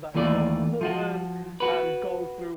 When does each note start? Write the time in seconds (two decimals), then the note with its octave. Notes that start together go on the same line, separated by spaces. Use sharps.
0.15 D#2 E3 A3 F4 D5
0.81 F3 F4 F#4
1.60 F#4 B4